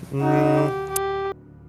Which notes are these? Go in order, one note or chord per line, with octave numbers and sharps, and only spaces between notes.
D#4 F#4
G4
G4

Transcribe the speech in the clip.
Mm,